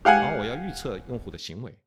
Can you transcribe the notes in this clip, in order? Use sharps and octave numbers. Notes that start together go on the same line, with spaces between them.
G4 F5 F#5 G#5